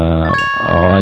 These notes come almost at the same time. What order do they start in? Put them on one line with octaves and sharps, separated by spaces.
A6 C#6 G#6 F7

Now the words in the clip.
uh,